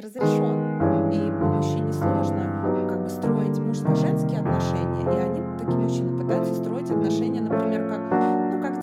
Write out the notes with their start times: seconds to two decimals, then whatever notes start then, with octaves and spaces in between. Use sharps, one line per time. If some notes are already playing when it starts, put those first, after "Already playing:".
0.19 D#3 G#3 B3
0.80 G2 E3 G#3 C#4
1.41 G2 D3 F3
2.01 G2 E3 G#3 C4
2.63 F#3 B3 D#4 G4
3.23 D3 G3 A#3
3.85 C3 D#3 G3 A#3
4.45 F2 C3 F3
5.06 F3 G#3 C4 F4
5.67 C3 F3 A#3
6.28 F3 A3 C4 E4
6.89 A2 E3 G#3
7.50 F3 A3 C#4 F4
8.11 F#3 A#3 D4 F#4